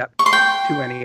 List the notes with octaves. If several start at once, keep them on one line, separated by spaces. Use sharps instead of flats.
C#6
C6
G5